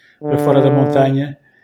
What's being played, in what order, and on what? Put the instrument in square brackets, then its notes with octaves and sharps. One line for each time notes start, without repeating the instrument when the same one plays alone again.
[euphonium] D3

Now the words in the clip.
para fora da montanha